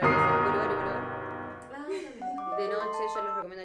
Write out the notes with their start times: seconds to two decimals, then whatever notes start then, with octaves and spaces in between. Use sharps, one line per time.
0.02 G1 D#2 B2 A#4 D#6 C7
2.22 F#5
2.38 D6
2.52 D#5
2.68 A4
2.81 C6
2.94 A5
3.15 E6